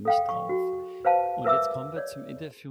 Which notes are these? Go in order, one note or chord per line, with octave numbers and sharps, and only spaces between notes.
A4 F5 G5
C#6
F#4
B4 C5 F5 A5
A#4 B4 E5 D6 E6
C#5 D5